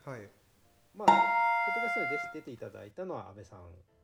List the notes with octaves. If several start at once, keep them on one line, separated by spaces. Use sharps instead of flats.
F5 A#5